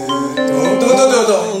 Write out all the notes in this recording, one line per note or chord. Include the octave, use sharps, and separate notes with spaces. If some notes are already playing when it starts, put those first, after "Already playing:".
Already playing: G5
C#4 C6
C4 D5
D5
G5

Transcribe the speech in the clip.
Tunggu, tunggu, tunggu, tunggu.